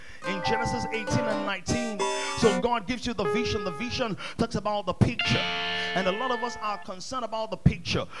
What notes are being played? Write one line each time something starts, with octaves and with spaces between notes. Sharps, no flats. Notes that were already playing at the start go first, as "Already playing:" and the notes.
D4 C5 D#5
G5 A5 B6
B4
C#3 D4 C5 D5
C4 D4 E4
G4 D#5
C#4 G4 A5 B5
D6
F#3 B3 D4 F#4 C5 F5
G#4
A4 F5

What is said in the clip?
in Genesis 18 and 19. So God gives you the vision. The vision talks about the picture. And a lot of us are concerned about the picture.